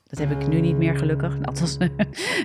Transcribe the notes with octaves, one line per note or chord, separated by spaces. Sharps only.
C#2 C#3